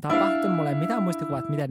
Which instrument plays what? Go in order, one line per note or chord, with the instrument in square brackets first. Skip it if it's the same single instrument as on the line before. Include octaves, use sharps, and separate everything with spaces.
[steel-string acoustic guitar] D4 F5 [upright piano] E4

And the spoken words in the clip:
tapahtunut. Mulla ei mitään muistikuvaa, että miten